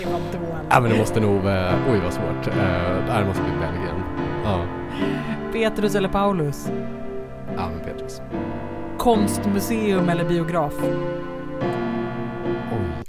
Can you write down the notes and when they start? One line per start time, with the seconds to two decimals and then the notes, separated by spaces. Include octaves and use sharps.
0.04 G1 G2 F3 C4 F4
0.87 G1 G2 F3 C4 F4
1.69 C2 C3 E3
2.52 C2 C3 E3
3.34 F1 F2 D3
4.17 F1 F2 D3
4.99 D2 D3 G3
5.83 D2 D3 G3
6.65 C3 G3 A#3
7.48 C3 G3 A#3
8.31 G1 G2 E3 A#3
9.13 G1 G2 E3 A#3
9.96 D3 F3 C4
10.78 D3 F3 C4
11.61 C2 A#2 F3 A#3
12.43 C2 A#2 F3 A#3